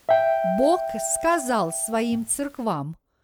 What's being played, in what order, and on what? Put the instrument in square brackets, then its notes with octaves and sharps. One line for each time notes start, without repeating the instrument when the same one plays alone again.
[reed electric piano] E5 G5